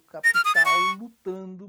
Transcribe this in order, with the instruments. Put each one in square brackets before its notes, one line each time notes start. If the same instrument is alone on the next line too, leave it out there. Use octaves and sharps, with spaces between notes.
[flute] A#6
F6
D#6
A6
C#6